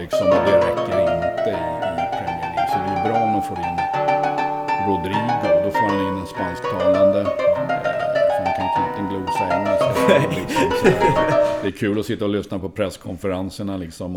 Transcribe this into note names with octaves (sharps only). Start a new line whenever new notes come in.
D#5
D5
A#2 F3 A3 C#4 F4 B4 C#5
C5 D5
B4 C#5
C#5 D#5
D5 E5
D#5 F5
D#5 F5
E5 F#5
A#2 G3 A#3 D#4
E5 F#5
F5 G5
F#5 G#5
G5 A5
G5 A5
F5 G5
G#5
D3 F#3 G5
G#5
G5
F#5
F5 G5
G#5
G5 A5
G5 A5
D3 F#3 A5
G5 A5
F#5 G#5
G5 A5
G5 A5
D#3 G3 A5
F#5 G#5
C5 D5
A#4 C5
B4 C#5
B2 F#3 B3
B4 C#5
C5 D5
D5 E5
C#5 D#5
C5 D5
C3 F3
D#5 F5
D#5 F5
E5
D#5 F5
D5 E5
F#5 G#5
G5 A5
G#5 A#5
C3 D#3 F#3 B3
A#5
G5 A5
D#5 F5
D5 E5
C#5 D#5
F3 G#3 C4 B4 C#5
A#4 C5
A4 B4
F#4 G#4
G#4 A#4
B2 F#3 A#3 D#4 C#5 D#5
D5 E5